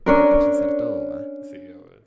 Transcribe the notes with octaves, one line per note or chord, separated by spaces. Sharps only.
C#4 D4 A#4